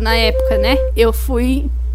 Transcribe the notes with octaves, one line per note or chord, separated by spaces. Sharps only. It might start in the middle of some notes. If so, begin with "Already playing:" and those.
B4
B4
C5